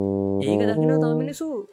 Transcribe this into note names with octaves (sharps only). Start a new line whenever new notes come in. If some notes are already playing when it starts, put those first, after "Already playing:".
Already playing: G2
G#2
D#3